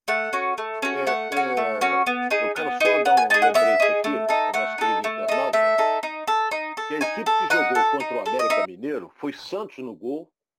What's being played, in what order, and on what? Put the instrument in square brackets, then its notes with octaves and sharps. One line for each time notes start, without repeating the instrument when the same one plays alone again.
[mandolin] A3 F#5
C#4 F#4
A3
C#4 F#4
A3 F#5
C#4 F#4
A3
C#4 F#4
B3
D#4 G#4
B3
D#4 G#4
B3 F#5
G#5
D#4 G#4 A5
F#5
B3 E5
D#4 G#4
A3
D#4 A4
A3 F#5
D#4 A4
A3
D#4 A4
A3 E5
D#4 A4
D#4
A4
D#4
A4
D#4 G#5
A4
D#4 F#5
A4
D#4
A4
D#5
D#4 E5